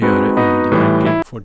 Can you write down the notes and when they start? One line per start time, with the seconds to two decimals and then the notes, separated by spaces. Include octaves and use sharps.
0.02 G#3 C4 D#4 F#4 B4
0.37 B3 D#4 F#4 B4 D#5
0.72 A2 E3 G3
1.06 E4